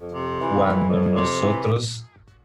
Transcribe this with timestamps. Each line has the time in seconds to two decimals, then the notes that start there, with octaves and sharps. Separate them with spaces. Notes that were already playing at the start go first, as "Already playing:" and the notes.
Already playing: F2
0.13 C3
0.39 E3
0.64 F2
0.89 F2
1.15 C3
1.41 E3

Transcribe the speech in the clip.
cuando nosotros